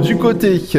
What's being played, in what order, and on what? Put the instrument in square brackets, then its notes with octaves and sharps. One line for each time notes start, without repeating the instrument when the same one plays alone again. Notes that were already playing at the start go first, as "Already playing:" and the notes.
Already playing: [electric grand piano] C#3 E3 G#3 B3 [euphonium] F3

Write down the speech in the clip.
Du côté